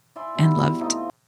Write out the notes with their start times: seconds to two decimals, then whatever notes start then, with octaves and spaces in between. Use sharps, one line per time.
0.16 D5 E5 G#5 C6
0.35 B2 E3 G3
0.81 A3 C4 D#4 F4